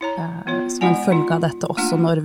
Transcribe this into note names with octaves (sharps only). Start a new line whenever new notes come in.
E4 C#5 A#5
B3 F4 C#5
G#3 D#4 E4 D5 F#5 G#5
D#4 F4
A3 A#3 D4 F4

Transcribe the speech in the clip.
Eh, som en følge av dette også når